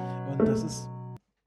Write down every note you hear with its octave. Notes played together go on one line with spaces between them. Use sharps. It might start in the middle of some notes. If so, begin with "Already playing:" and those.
Already playing: B2 F#3 C#4
A3